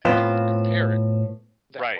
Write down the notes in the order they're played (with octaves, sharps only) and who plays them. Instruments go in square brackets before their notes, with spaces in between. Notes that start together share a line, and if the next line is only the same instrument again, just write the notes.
[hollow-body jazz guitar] A2 B3 C4 F4